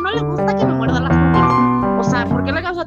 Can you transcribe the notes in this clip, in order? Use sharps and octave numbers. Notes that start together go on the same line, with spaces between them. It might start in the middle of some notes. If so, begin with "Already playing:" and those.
Already playing: D6
D3
G3
C3
E2
E2
B2 C6
D6
C6
B3
G3
F#2
F#2